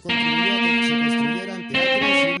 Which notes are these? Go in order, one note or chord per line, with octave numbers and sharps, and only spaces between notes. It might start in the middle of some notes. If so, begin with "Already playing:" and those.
A#3
C4
C#4